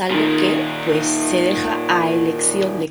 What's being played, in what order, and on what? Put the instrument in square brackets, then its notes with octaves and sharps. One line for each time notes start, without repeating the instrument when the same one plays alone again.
[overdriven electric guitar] A#2 D#3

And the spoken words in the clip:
algo que pues se deja a elección de